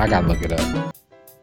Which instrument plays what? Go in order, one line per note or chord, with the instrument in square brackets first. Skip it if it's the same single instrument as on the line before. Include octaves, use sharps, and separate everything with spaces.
[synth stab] G1 D2 G#3 E4 G4 D7
D3 E3 F3 A3
B6
F#2 B3 E4 F6 A6 C#7
D#3 E3 C#4 B4 C#5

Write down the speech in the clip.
I gotta look it up.